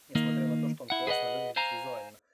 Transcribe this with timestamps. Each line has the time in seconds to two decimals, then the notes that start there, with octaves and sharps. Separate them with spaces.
0.15 D#3 A#3 D#4
0.90 E4 F#5
1.07 G#4 B4 C#5 D#5 F#5
1.56 C5 F5 G#5 A#5